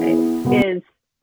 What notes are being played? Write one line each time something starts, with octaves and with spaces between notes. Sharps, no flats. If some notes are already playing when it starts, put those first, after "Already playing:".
Already playing: E3 B3 E4 G#4
B2 G#3 B3